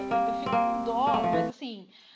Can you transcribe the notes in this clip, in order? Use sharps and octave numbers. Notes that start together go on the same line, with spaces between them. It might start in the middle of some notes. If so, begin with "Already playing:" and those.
Already playing: G3 C4
A#3
C4
A#3
A#3
A3
F3
E3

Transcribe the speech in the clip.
eu fico com dó, mas assim